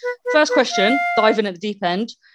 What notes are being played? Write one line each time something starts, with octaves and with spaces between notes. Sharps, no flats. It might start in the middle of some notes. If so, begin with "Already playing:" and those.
B4
B4
B4
F5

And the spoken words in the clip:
first question, dive in at the deep end.